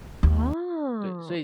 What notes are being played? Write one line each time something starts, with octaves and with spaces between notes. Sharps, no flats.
D#2